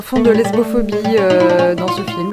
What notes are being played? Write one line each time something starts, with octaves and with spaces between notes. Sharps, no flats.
A3
G#3
G3
G3
A3
G#3
G3
C#4
D#4
E4
D4
C#4
E4
F4
F#4
F4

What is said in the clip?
fond de lesbophobie dans ce film.